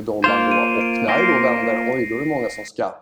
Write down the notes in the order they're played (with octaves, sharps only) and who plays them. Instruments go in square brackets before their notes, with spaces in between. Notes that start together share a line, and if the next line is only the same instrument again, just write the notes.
[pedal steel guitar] A#3 F4 C5 [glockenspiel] F7
[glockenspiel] D#7
D7
[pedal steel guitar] A#3 F4 C5 [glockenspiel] A#6
[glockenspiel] C7
A#6